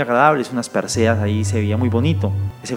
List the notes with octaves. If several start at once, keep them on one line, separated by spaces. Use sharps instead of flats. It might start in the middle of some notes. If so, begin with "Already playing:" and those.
G2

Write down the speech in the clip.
agradables, unas perseas ahí, se veía muy bonito. Ese